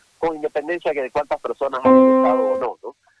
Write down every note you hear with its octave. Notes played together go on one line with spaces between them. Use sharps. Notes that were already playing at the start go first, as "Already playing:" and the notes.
C4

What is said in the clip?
con independencia de cuántas personas hayan estado o no, ¿no?